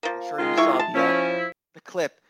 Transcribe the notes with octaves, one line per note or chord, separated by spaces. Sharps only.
F3 A#3
D#3 G#3 F4
E4 C#6
A5
F3 C#4 E4